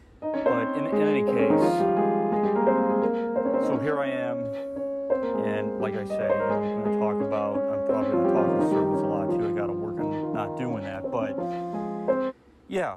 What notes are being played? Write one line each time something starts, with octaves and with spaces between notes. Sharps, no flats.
D#4 D#5
C#4 C#5
C4 C5
G#3 G#4
C4
C#4
D#3 D#4
F3 F4
G3 G4
G#3 G#4
G#3 G#4
G3 G4
A#3 A#4
C4 C5
A#3 A#4
G#3 G#4
A#3 A#4
C4 C5
C#4 C#5
C4 C5
D#4 D#5
C#4 C#5
C#4 C#5
C4 C5
A#3 A#4
G#3 G#4
G3 G4
D#5
C#5
C5
A#4
G#3 G#4
G#3 G#4
C#4
C#4
C4
C#4
F3 F4
G3 G4
F3 F4
D#3 D#4
D#3 D#4
G3 G4
D#3 D#4
C#4
F3 F4
D#3 D#4
F4
D#3 D#4
C#4
C4
C#4
F3 F4
G#3 G#4
C4 C5